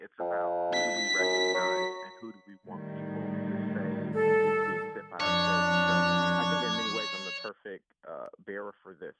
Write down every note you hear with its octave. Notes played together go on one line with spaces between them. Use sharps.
F2
B6
F#2
F#3
A2 D#3 G3
A4
F2 D4 C#5